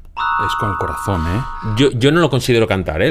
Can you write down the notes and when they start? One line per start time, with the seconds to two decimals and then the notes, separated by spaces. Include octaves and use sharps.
0.17 A#5 B5 C#6 D#6 E6 F#6